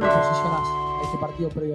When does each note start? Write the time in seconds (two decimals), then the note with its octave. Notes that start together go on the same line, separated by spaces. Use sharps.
0.01 D3 D4 F#4 E5 C6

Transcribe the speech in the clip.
lo posicionás a este partido previo